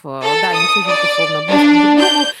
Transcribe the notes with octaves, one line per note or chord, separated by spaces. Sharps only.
A4
D#6
D5
D4
G6